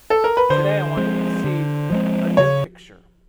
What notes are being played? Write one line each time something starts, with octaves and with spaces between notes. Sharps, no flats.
A4
A#4
B4
D3 C5
F3 G#3 C4
D3
F3 G#3 C4
C#3 C#5